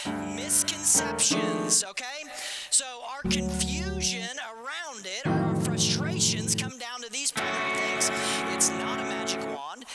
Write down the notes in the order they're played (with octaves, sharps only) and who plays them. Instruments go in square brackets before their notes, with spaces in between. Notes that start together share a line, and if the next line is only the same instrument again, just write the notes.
[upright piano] D2 G2
E1 D3 A3 A#4 G6
D#3 F3 G#3 A3 D4
[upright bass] D2 G3 [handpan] F#3
[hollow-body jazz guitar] F2 A2 D#3 E3 F#3
[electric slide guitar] A3 C#4 F#4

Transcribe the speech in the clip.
misconceptions, okay? So, our confusion around it or our frustrations come down to these primary things it's not a magic wand.